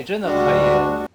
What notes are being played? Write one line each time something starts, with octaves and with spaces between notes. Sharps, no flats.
D2 G3 G#3 D4 F#4